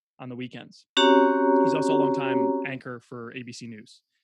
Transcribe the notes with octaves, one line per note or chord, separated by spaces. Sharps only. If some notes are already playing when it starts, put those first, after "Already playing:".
C4 C#4 F#4 G4 C#5 A#5